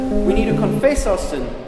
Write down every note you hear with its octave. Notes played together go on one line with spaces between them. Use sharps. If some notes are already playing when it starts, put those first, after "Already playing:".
Already playing: C4
G#3
C4
D3